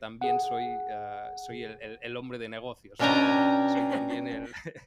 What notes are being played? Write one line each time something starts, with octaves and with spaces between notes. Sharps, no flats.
G#4 F#5
B2 C#4 D4 G5 G#5 A#5